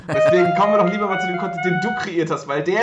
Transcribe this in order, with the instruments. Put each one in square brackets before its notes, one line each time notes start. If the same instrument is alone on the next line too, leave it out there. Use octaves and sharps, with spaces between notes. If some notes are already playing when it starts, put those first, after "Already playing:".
[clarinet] D#5
F5
D#5
F5
F#5
F5
F#5